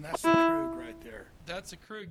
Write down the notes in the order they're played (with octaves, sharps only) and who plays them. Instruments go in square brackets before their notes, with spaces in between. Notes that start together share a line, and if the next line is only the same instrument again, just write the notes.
[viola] E4